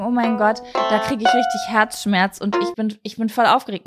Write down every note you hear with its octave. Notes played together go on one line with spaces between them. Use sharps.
B3
A3 C4
F5 F#5
A#3 F4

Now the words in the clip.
oh mein Gott, da kriege ich richtig Herzschmerz und ich bin ich bin voll aufgeregt,